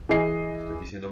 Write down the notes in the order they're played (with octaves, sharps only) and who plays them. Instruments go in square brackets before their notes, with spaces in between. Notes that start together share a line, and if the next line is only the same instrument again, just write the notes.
[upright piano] E3 G#4 D#5 C7